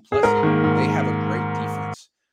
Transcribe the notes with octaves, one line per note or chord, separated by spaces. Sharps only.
G#4
G#2 A#4
D#3 A#3
G#2